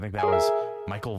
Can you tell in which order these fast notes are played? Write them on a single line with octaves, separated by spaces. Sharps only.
G#5 G#4 A#4 E5